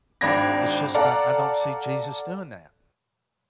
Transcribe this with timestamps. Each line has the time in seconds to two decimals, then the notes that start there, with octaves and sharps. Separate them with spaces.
0.21 G#1 D4 G5 B5 G#6 A#6
0.94 A4 D5 F5 F#5 A5 A#5